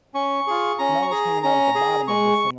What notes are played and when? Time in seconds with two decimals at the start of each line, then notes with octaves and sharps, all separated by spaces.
0.14 C#4 C#6
0.47 F4 G#4
0.79 C#4 A#5
1.02 C#6
1.11 G#4 A#5
1.43 C#4 A#5
1.75 G#4
2.08 G#3 C#6